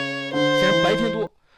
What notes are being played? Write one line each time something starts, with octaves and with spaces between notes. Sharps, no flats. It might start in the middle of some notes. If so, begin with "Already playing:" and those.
Already playing: C#3 C#5
D3 C5
E3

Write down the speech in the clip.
显然白天多，